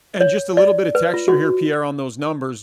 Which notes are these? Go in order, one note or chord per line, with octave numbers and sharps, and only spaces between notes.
C#5
D5
B4
F4
F#4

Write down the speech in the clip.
And just a little bit of texture here, Pierre, on those numbers.